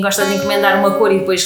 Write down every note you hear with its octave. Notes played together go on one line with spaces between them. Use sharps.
C#4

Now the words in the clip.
gosta de encomendar uma cor e depois